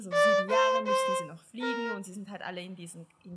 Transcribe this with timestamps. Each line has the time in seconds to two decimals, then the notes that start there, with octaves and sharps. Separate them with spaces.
0.13 D5
0.50 C5
0.87 C5
1.62 A#4